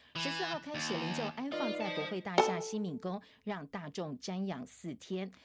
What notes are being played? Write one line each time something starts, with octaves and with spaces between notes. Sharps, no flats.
E3
D#2
D#4 F4 B4 D5 D#5
C5 A5
A4 A5